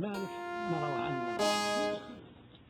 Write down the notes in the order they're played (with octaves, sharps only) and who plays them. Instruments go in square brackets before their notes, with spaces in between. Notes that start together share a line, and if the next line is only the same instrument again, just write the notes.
[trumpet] F4 [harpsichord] A#4
[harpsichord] G#3 D#4 [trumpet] G#4